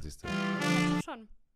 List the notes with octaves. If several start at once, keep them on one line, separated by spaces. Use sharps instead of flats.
E3 G3 F4
D3 F3 D4